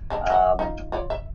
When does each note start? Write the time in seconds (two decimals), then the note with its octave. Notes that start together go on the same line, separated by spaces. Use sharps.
0.10 C#3 G#3 D4
0.30 D#5 E5 F#5
0.59 D#4 F4
0.92 F4 C#5 D5
1.10 E5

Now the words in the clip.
um,